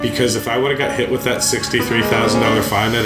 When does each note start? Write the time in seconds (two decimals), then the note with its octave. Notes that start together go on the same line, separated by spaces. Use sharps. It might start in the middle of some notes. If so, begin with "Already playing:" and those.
Already playing: D4
0.80 C#4
1.79 B3
1.90 A#3
2.01 G#3
2.13 A#3
2.24 C4
2.34 C#4
2.45 D4